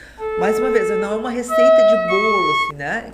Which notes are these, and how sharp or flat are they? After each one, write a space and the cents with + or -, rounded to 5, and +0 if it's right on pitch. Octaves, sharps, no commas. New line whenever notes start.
A4 -15
E5 -40
C#6 -20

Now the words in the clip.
Mais uma vez, não é uma receita de bolo, assim, né?